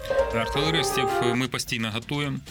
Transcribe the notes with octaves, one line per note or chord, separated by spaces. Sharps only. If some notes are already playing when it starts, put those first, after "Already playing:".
Already playing: C5 C#5 D#5
C5
A#4
G#4
G4
G4
F4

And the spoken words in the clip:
Артилеристів ми постійно готуємо.